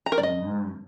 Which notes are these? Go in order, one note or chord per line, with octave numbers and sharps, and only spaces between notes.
A#5
A#4
D5
D#5